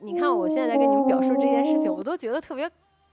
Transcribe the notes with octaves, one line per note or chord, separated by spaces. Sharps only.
F4
D#4
C#4
C4
C#4
D#4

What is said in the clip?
你看我现在在跟你们表述这件事情，我都觉得特别。